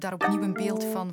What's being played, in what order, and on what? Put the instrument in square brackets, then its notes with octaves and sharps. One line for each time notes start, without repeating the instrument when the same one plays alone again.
[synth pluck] D#4 D#5 A5 [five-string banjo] G4 F#5
[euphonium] A3 [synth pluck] F5